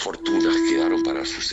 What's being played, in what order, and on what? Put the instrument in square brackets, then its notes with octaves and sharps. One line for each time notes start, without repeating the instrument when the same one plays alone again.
[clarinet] E4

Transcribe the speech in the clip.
fortunas quedaron para sus